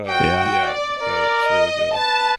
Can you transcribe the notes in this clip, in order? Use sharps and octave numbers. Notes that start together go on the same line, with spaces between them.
F#4 G5
G5
D5
A#4 D5
D#5
B4 A5